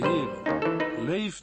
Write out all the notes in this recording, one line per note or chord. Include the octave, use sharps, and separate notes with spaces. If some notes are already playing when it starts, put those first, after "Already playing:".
A#1 G3 B4 C5
D#2 D#3 C#4 D#4
E3 A4
D#4 B4